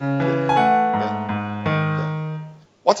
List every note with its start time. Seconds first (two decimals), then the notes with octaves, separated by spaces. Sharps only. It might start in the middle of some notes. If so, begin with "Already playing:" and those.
Already playing: C#3
0.20 E3
0.49 G#5
0.56 A3 F#5
0.93 G#2
1.29 G#2
1.66 D#3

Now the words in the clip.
Yeah. Yeah. Yeah. What